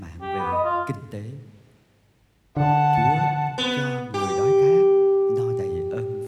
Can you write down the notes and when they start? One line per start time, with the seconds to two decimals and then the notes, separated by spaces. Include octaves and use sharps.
0.21 G4
0.39 B3
0.52 D#5
0.64 F4
2.57 D3 F#5 A5
3.58 B3
4.14 G4